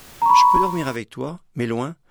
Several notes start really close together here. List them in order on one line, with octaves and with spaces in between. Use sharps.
A#5 C#6 B5